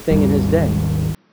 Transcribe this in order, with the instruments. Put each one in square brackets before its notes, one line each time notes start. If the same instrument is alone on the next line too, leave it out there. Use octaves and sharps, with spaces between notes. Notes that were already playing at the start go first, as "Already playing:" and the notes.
[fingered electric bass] G#1 D#2 G3